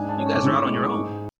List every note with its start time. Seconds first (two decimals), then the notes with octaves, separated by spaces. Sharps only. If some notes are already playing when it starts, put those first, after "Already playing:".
Already playing: G#2 D4 G#5
0.09 A5
0.18 C#4
0.26 C#6
0.35 D6
0.43 A2 C#6
0.55 D6
0.64 G#3 C#6
0.74 D6
0.82 C#6
0.93 G#2